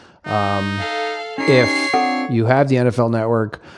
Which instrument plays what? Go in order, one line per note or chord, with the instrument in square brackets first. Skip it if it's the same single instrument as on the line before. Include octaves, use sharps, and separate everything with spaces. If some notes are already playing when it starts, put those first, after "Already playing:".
[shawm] D#4
[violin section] A4 F5
[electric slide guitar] C#4 D#4 G4 [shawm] C#5 [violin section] C7
[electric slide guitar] C4 D4 F4 [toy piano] A4 F#5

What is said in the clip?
um, if you have the NFL Network